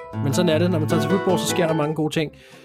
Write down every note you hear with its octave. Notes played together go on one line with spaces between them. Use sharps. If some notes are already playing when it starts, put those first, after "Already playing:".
Already playing: B4 E5
A2
A3
A2
A2
A3 F#4 B4
E4 F#4 B4
A3 A4 D5
E3 F#4 B4
E3 A4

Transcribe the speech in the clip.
men sådan er det. Når man tager til fodbold, så sker der mange gode ting.